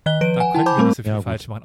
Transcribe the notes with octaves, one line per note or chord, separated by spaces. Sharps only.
D#3 D#5 F#6 G7
F3 B4 D7
F#5 G#5
E4 G5 A5
C5 G#5 A5 B5 D6 G6
G3 A3 C4 A#4